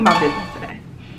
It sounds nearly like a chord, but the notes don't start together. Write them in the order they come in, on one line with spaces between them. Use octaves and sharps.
D5 C#6 A5